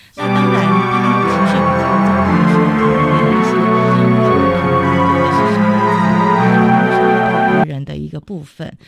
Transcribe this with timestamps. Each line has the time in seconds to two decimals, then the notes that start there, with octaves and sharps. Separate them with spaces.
0.17 B2 G3 D6
0.69 C#6
1.20 F2 C3 E3 G3 C#6
1.73 C#6
2.23 D#2 D3 F3 A3 C6
2.75 C#6
3.27 B2 F#3 A3
4.30 F#2 C#3 F3 C#6
4.82 B5
5.34 A2 F3 G#3
5.85 A#5
6.37 B2 F#3 A3 G5